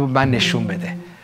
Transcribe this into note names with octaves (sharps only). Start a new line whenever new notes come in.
A#2
G3
F3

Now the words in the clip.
من نشون بده.